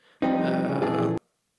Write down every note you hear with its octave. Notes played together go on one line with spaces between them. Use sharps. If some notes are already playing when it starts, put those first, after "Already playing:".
F3 G3 C4 D#4
C#3
F2 A#2 E3 G#4 A4